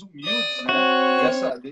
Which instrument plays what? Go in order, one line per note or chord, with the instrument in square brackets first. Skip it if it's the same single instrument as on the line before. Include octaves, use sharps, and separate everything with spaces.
[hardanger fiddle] D5 D#6
[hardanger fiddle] C4 C#5 [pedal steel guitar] F#4